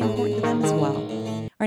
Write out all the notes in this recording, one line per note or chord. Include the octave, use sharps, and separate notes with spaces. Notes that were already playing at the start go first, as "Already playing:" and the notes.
A2 G#3
G#3
B1
B1 D#3
D#3 G#3
B1
B1
A2
A3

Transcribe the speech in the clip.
important to them as well. Our